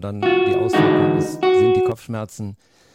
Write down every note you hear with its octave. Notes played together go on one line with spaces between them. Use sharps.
F4 F#4
D3 E3 G#3 D#4 F#4
F#4